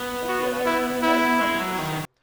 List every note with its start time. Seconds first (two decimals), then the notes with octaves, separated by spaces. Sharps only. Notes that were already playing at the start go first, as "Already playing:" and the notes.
Already playing: B3
0.29 F#4
0.66 E4
1.03 E4
1.41 G#3
1.60 F#3
1.78 D#3